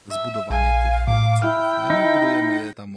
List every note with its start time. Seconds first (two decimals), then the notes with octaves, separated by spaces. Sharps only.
0.10 E5
0.50 A#1 F5 G#5
1.08 A2 D6
1.42 E4 G5 F6
1.90 D#4